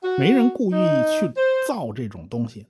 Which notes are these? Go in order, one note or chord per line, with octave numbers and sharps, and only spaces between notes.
F#4
D#4
C5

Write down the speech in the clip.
没人故意去造这种东西。